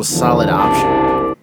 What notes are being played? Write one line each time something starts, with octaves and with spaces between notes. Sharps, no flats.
E2 D3 F3
F#1 C2 D4